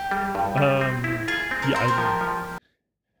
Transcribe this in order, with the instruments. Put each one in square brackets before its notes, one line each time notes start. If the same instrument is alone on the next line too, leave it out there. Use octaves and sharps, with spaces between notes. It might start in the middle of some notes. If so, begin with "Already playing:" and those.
Already playing: [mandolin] G4
[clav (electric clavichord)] G3
G2
G3
C4
E4
[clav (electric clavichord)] F4 [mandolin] G#4
[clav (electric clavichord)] C4
[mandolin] A#4
[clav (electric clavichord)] C4 [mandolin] C5
[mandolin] G4 A#4
[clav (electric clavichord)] F3
F3